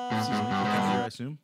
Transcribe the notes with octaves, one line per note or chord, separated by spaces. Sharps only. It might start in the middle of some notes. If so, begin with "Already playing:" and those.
Already playing: B3
A2
G#2
G2
G#2
G2